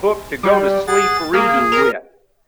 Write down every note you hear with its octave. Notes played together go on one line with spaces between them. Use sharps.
G3
G#4 F#5 A6
A#3 G#4
A#4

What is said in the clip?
book to go to sleep reading with.